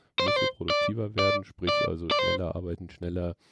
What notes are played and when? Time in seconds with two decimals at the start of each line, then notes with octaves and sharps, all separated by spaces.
0.20 C5
0.28 D5
0.36 C5
0.70 D5
1.19 D5
1.69 D5
2.11 D5
2.19 C5